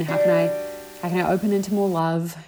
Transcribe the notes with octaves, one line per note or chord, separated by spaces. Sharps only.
G3 D4 F#4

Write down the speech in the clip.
How can I, how can I open into more love?